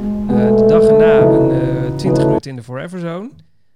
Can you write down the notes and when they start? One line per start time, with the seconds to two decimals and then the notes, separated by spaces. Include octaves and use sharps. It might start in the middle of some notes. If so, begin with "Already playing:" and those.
Already playing: B2 G#3
0.29 B2 G#3 A3 B3
1.18 C#3 E3 B3 D#4 F#4
2.05 C#3 E3 A3 B3 D#4 F#4